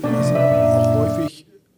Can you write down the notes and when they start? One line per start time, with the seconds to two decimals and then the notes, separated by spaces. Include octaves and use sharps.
0.03 B2 A3 A#3 D4
0.19 C3 F3
0.35 B4 E5
0.49 F#2 A#2